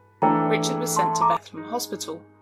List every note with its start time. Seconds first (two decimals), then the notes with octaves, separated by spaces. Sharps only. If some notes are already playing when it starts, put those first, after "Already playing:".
0.22 E3 A3 D4 A4 G5 A#5
0.96 A5 C6
1.21 A#5 D6